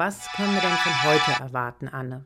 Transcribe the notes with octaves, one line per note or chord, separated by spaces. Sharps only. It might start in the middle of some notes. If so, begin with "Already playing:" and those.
F#5 G#5 B5 D6 E6 A6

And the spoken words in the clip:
Was können wir denn von heute erwarten, Anne?